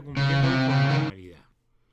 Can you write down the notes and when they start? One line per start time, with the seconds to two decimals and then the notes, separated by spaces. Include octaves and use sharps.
0.17 C#3
0.43 C3
0.69 C#3
0.90 D#3